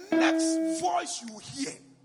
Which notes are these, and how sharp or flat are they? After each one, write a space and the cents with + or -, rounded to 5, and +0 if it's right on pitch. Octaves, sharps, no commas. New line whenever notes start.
E4 -30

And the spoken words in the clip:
next voice you hear,